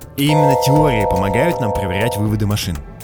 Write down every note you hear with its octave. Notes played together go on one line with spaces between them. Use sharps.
B4 C5 D#5 F5 A5 A#5